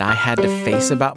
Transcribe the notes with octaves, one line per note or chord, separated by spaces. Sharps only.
F6
G3
C4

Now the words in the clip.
I had to face about